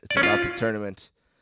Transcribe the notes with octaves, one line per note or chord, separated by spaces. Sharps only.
D5
C#4
F4